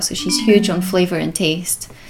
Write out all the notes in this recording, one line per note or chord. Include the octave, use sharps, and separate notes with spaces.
D4
B3
A3
F#3